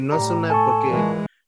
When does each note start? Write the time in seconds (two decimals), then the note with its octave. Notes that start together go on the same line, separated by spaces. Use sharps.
0.12 A2 G3 A#5
0.50 A4 G#5 A5 C#6
0.89 A#2 E3 G#3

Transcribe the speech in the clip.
no es una, porque